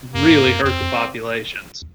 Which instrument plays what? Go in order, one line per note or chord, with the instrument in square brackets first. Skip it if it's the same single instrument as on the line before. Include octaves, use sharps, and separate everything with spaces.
[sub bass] F#2 [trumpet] A#3
[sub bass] G#2
F#2
[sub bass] F2 [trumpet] C4
[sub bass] F2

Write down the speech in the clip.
really hurt the populations.